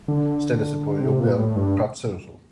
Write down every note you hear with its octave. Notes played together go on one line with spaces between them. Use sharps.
D3
C3
A#2
A2
G2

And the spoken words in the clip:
ställer sig på jobbiga platser och så.